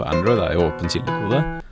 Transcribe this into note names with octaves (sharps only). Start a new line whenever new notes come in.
E2 C5
C5
E2
B2
B2
E3 B4
E3